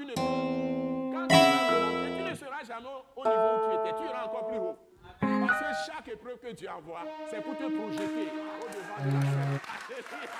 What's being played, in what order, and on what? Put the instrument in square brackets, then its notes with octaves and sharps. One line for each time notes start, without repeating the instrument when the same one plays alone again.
[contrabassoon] E2 [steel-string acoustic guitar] C4
[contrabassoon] C#3 [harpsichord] E4 B5 [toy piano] E5 F#5 C#6
[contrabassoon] F2 [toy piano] A#4 E6
[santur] A3
[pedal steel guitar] G#3 C4
D#5 G5 D#6 F#6
[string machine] D#4
C#3